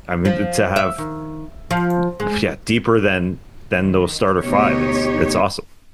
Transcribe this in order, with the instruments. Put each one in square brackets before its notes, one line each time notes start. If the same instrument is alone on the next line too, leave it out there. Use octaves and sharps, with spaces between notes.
[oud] F3
E5
D#3
F3
G#3
[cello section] D#3
D2 B2 D#4 G4 C#5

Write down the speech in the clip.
I mean, to have, yeah, deeper than than those starter five. It's it's awesome.